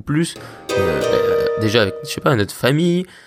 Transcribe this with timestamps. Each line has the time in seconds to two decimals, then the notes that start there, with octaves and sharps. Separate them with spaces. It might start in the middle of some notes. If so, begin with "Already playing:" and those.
0.36 D#2
0.69 D#4 G4 B4 C5 D5 D#5
1.01 A#4 D5 D#5